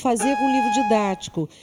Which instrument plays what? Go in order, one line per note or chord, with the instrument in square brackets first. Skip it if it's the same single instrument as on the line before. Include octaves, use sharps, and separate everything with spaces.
[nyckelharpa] G#5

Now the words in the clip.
fazer com o livro didático?